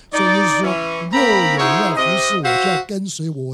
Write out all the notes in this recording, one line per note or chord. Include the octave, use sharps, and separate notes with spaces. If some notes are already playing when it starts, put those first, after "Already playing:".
D#4 D5
E3 C#4
A#3 C4 A#5 B5
D#4 E4 F#4 G#4 C5 C#5
C3 D#5
F#4 C5 E5 F5